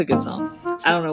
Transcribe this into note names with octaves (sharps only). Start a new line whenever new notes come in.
G#2 D#3 A#3 C4
D#4
F4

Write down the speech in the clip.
a good song. I don't know